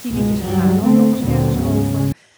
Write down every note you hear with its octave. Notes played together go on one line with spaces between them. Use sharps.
C#2 G#2 B2 G#3
G2 F#3 G3
D3 A3 C4
D2 A#2 D3 F#3 B3 C4
G#2 C#3 C#4